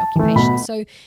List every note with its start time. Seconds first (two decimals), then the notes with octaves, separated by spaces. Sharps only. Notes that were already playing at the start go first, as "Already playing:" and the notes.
Already playing: A5
0.16 E3 A3
0.36 B2 B5